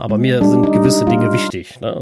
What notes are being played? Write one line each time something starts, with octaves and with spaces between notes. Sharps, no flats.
G#3
G3 D4
D#4
G3
D#4
G3 F4